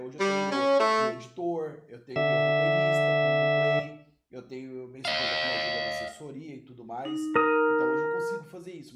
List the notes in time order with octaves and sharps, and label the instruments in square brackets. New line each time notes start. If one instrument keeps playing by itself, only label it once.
[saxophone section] G3
C#4
A3
[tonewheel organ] D3 E5
[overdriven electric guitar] D#5 F5
[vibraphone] D#4
[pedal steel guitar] A#4 D#6